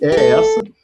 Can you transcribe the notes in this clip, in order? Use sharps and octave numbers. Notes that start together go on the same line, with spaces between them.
G4
A3 A4